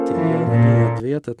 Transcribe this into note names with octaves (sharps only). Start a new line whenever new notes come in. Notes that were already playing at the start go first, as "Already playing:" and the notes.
Already playing: A#3 C#4 F4 A4 C5
E3
A#2